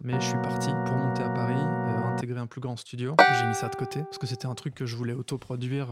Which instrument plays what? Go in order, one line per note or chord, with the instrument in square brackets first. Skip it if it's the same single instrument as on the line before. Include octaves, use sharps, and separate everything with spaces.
[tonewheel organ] B2 F#3 A#3
[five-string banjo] G4 F#5